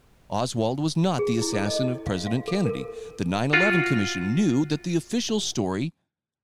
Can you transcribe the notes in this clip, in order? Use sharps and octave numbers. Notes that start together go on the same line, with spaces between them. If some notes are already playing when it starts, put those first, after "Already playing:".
G#4
E4
A4
D#5
F5
F5
A4
A#4
F4 F#4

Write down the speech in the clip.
Oswald was not the assassin of President Kennedy. The 9 11 Commission knew that the official story